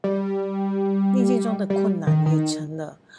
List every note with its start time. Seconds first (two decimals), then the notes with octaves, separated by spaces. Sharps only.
0.04 G3
1.70 G3
2.07 D#3
2.26 D#3